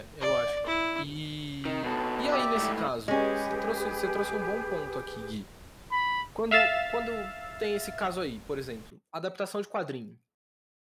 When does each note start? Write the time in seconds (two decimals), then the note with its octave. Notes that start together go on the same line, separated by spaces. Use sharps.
0.21 D5
0.66 E4
1.65 D#3
1.83 B2 A4
2.32 G4 D5 E5
2.56 G#2 A3
3.08 G#3 C#4 G4 G#4 B4
5.92 B5
6.51 E5 F5 E6 A6 E7